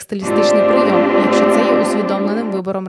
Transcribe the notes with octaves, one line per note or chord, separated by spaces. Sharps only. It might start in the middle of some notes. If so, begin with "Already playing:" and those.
G#3 A3 C4 D4 F4 G4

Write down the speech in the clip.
стилістичний прийом, якщо це є усвідомленим вибором